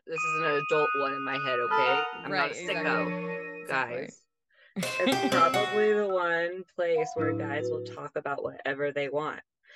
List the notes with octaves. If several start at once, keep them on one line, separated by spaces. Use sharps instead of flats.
D#6 D#7
D#6 F#6
A4 A5 B5 F6
A#4 F#5 F7
F3 D4 A#4 C#5 E6 A#6 D#7
C5
G4
C4
F#4
E6
F5 F#5 B5
A2 F#3 D4 E4 B4 E6
F#4 B4